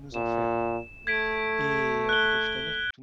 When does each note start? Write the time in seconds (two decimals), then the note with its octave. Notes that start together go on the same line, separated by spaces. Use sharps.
0.14 A#2 E7
1.07 A3 G#6 B6 D7
2.09 F#6 G7